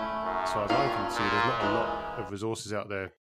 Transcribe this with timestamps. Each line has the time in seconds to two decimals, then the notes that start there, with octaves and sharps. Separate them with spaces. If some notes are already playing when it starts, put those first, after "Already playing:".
Already playing: A3 C#4 E4
0.24 F#2
0.70 G2 A#3 C#4 F4
1.15 A#2
1.60 A#2 E3 G#3 C#4